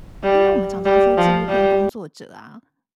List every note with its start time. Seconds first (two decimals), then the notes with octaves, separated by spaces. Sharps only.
0.23 G3
0.85 G3
1.18 F3
1.49 G3